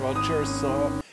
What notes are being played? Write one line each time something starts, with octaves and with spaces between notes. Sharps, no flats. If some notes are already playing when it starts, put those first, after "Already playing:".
Already playing: G#1
D#3 D#6
C#4
D#3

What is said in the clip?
Rogers og,